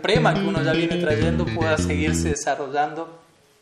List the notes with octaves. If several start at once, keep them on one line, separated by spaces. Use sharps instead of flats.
D#3
G3
C#3
E3
F3
A2
D#2
A2
G#2
F2
E2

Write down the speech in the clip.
prema que uno ya viene trayendo pueda seguirse desarrollando